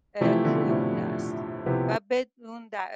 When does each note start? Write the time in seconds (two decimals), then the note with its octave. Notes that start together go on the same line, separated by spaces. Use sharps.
0.21 C3 E3 F3 A3 E4 G4
0.45 B2 D3
0.69 A2 C3
0.93 F2
1.66 C3 F3 B3 E4 G4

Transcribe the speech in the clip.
کوی بوده است و بدون